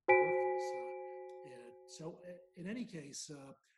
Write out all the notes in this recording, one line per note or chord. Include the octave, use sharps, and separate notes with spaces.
F#4 C5 G#5 B6 D7